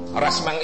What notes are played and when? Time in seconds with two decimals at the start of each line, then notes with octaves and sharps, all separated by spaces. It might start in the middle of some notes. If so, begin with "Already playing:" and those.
Already playing: F2
0.13 F3
0.27 C6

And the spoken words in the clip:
Ora semang